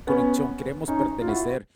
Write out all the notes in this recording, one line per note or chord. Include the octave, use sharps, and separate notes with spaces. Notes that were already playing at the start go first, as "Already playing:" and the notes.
B3 C#4
C#4 D#4
F4
E4 F#4